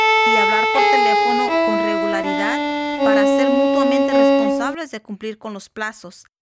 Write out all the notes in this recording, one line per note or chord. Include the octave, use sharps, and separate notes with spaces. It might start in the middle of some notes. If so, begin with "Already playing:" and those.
Already playing: A4
G#4
E4
D4
C#4
C#4